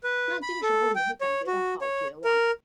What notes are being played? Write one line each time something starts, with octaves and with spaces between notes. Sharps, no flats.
B4
B5
A4
G5
C#5
F#4
C#5
A#4